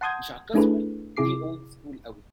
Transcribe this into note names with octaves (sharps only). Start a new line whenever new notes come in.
F#5 A5 C6 D#6 G6 G#6
A3 D4 E4 G#4 A4 B4
C3 E4 G#4 D6 C7